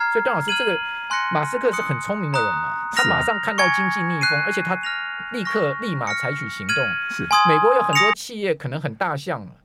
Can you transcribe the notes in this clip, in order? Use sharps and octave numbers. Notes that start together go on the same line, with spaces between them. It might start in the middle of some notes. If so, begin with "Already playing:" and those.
Already playing: A#5 F6 G#6 C7
F6 G#6 D#7 F#7
G#5 C6 F#6 A#6 C#7
C6 D#6 F#6 C#7
A#5 D#6 F#6
F6 A#6 F7
G#5 C#6 G#6 C#7
F#6 C7 D#7
F6 A#6 F7
C#6 F6 A#6
F6 A#6 C#7
F6 G#6 D#7 F#7
G#5 C6 D#6 G#6
D#6 A#6 C#7 F7